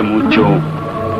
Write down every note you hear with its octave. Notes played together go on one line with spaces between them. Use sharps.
C#4
A3
D#4
A#3
D#3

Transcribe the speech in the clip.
مونچوں